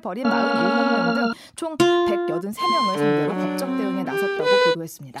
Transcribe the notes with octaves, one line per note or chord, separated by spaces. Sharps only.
A#3 C#4 F6
F4
C6
D3
F#3 D4
C4
G4
B4